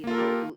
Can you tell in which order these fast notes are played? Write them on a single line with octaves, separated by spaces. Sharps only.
A#3 F4 A4 A#4 G4